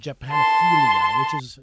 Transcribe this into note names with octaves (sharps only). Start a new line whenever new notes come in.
A5 C6